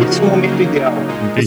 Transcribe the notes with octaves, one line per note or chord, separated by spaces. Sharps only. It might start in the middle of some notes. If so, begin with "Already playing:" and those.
Already playing: C#3 F3 A#3 D#4 F#4
C#3 F#3 A#3 D#4
A#2 G#3 D#4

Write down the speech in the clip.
Esse é o momento ideal Entendi.